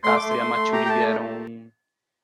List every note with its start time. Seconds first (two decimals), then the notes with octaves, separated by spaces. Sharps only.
0.04 A3 C6
0.16 A3 D6
0.29 C6
0.38 A3
0.55 A3
0.72 G4 A#5
0.85 G5
0.89 A3 A5